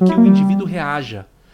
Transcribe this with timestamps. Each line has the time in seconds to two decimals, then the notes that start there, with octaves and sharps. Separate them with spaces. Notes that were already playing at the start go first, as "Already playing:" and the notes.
0.01 F#3
0.09 E4
0.17 A#3
0.26 G3